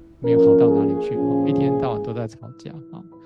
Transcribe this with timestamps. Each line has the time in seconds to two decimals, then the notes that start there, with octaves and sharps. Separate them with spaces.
0.24 F3 A#3 C#4 A#4
0.67 G#4
1.11 A#2 F3 A#3 C#4